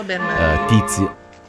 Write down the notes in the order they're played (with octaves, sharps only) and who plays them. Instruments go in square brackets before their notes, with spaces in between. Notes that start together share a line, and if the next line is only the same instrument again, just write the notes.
[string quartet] G#3 F4 C#5 [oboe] A5 [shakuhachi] D6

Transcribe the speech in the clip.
Uh, tizio.